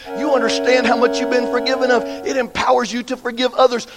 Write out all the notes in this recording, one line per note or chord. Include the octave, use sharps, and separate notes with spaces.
C#4 A#4 E5 F#5 G#5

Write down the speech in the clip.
You understand how much you've been forgiven of. It empowers you to forgive others.